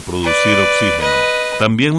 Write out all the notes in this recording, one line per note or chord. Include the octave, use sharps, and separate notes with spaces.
B4 D5
B4 D#5